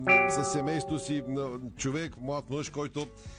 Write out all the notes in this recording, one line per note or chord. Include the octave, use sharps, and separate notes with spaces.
F#3 G4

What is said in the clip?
с семейството си на човек, млад мъж, който